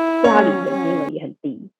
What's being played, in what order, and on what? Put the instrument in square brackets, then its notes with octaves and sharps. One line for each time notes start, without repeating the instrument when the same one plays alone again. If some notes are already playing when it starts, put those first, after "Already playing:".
Already playing: [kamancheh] E4
[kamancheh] C#4 [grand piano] C#5
[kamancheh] C#4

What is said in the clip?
所以它理赔金额也很低。